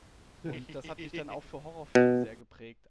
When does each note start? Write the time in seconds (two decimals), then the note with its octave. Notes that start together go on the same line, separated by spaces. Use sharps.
1.95 B2